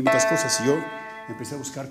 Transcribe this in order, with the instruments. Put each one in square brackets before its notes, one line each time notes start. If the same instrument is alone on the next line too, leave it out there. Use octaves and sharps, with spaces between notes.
[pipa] A3 [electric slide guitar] E5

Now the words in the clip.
en otras cosas y yo empecé a buscar